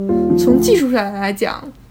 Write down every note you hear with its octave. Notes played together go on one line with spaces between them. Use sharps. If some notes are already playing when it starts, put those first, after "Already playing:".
Already playing: G3
D#2 F4
F3
D2